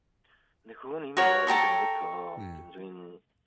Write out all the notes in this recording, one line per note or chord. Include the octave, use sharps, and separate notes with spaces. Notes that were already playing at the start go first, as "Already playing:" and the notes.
F#4 A#4 C#5
A4 G5 A#5 C#6